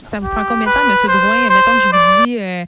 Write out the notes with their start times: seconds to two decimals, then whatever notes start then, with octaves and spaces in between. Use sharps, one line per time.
0.24 G4
0.66 B4
1.08 C5
1.50 C5
1.93 D5